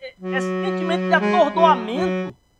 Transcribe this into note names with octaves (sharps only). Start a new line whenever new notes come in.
F#3
G#3
F#3
F#3